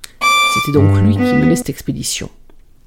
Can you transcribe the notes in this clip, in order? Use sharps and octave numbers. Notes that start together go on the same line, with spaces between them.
D6
G2
B3